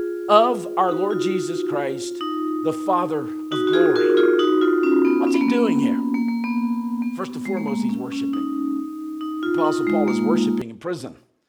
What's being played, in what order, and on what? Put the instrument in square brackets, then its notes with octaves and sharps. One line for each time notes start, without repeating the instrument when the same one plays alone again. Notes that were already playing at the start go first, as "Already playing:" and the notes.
Already playing: [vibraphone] F4 G#4
D#4 F#4
F4
D#4
D#4 F#4
F#4
F4 G#4
F#4 A#4
F4 G#4
D#4 F#4
F4
C#4
B3
C#4
B3
A#3
B3
A#3
A#3
B3
B3
G#3
A#3
A#3
C#4
C#4
D#4
D#4
F4
F4
D#4
G#3
A#3